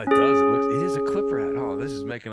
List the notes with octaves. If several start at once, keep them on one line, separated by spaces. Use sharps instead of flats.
C#4 G#4